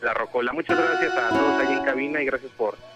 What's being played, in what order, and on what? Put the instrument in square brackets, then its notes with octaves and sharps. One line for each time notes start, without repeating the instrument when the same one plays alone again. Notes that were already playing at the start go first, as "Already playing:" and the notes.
[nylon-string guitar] F4 [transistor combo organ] F#4
[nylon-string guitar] C#4 E4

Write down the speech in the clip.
la Rocola. Muchas gracias a todos ahí en cabina y gracias por,